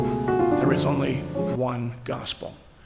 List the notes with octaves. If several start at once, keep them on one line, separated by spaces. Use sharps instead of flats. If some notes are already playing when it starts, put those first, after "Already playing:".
Already playing: C#2 B2 A3 G#4
F#4
F4
D4
F#2 D3 F3
F3 G#3 C#4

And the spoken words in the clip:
There is only one gospel.